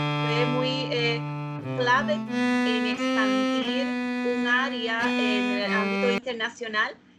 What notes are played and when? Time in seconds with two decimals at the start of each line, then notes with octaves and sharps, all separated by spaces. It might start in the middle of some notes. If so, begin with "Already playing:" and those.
Already playing: D3
0.95 D3
1.62 C3
1.97 A3
2.30 B3
2.97 C4
3.65 B3
5.00 B3
5.67 G3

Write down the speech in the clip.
Fue muy eh, clave en expandir un área en el ámbito internacional